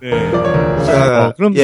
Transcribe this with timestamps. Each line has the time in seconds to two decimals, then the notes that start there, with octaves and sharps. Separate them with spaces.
0.12 E1 A#4
0.32 F3 D5
0.45 C#5
0.54 D2 A#4
0.76 C#3
0.88 E5